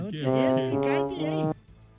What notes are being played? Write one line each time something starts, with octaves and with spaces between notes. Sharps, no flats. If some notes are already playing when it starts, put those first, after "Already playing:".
C3
C#3
D#3